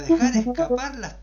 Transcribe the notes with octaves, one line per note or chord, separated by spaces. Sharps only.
E4
B3
A3
B3
E4
B3